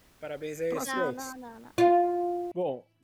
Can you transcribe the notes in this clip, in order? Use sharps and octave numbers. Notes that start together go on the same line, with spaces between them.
F4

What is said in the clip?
Parabéns aí, Não, Strokes. não, não, não. Bom,